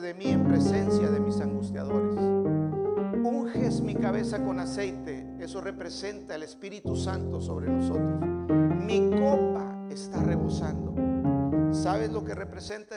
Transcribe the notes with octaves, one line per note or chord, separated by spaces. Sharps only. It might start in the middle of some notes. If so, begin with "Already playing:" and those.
G1 G2 D#3 C4
C#3 C#4
G3 G4
G#3 G#4
G#3 G#4
G3 G4
D#3 D#4
G4
G#4
G3 G4
A#3
C#2 C3 D#3 A#3
A#3
C4
F1 F2 C3
C4
D#3 D#4
F3 F4
D#3 D#4
F3 F4
G3 G4
G#3 G#4
G3 G4
F1 D#2 D#3 G#3
C4
C#3 C#4
D#3 D#4